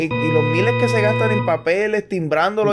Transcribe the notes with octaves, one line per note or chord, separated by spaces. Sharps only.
A#2 B4 D#6